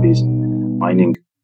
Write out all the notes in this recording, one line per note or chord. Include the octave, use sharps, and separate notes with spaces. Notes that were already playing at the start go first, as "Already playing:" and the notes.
Already playing: B2 G3 B3 D#4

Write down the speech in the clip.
these mining